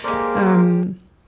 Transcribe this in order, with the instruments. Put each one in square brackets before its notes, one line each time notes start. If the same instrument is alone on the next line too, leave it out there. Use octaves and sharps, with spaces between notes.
[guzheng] G#3 A4 [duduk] A#3 [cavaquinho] G4 D5 [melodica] A#4 C5